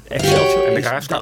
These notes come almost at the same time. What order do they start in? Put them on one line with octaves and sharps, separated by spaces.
F5 G4 F#4 C#5 G5